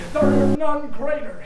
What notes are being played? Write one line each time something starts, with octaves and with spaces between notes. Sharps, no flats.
G#2 C#4 F#4 C#5